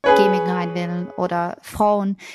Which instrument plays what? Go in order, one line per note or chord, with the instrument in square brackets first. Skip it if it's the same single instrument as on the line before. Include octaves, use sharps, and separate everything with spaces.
[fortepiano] G#4 B4 C#5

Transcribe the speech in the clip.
Gaming reinwählen oder Frauen,